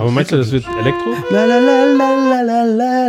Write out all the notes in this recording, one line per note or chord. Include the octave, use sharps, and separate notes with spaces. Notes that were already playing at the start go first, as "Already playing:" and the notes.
F4
B4
C5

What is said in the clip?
Aber meinst du, das wird Elektro? La la la la la la la la.